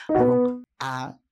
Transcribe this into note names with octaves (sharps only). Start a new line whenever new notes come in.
D#4
F#4
B3